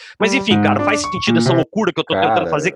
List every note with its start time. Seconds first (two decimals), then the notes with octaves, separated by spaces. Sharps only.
0.20 G3
0.51 G#2
0.79 D4
1.04 C#6
1.27 A#2
1.46 C3